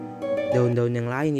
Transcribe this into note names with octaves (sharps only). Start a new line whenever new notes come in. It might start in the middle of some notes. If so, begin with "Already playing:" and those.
Already playing: A#2 G3 B3 D#4
C#5
D5
G#5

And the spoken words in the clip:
daun-daun yang lain.